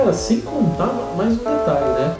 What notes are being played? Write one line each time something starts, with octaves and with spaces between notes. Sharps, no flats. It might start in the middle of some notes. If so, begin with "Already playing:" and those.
A2
C#3
A3
A3